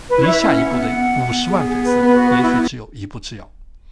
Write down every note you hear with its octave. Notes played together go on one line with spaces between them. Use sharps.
B4
E4 C#5
E5
C#4
F#5
B3 E5
F#5
B3
G#4
G#4
B4
B3 B4
F#4
F#4
E4